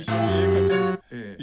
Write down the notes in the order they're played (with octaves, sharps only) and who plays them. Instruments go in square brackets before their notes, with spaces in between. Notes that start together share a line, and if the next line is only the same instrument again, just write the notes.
[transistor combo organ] A2 [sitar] G3 E4 G4
[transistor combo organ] F#2
[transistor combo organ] F#3 [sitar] F4 C#5